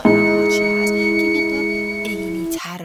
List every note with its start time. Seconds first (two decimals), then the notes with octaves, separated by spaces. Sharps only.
0.05 G#2 E4 C#7